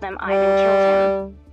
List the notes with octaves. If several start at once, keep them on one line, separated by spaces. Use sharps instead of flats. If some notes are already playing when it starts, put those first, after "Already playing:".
G3